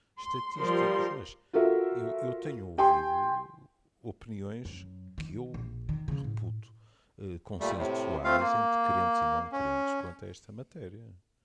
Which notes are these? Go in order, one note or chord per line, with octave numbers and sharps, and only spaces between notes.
C6
F3 G3 A#4 C6
F4 F#4 A4 A#4 E5
G4 G5 G#5 C6
F#2
D#3
A#1
D#3
C#3 B3
A2
A#2 G3 A3
A2 C3
A3 C4 F4 F5
A#3
C#4